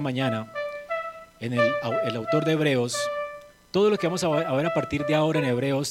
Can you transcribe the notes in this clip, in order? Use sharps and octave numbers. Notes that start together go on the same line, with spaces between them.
E5
D5
E5
D5
E5
E5
D5
D5
E5
E5
D5
B4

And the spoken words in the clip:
mañana en el, el autor de Hebreos, todo lo que vamos a ver a partir de ahora en Hebreos